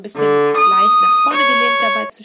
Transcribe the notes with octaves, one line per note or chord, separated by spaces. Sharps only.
D3
D#6
C#5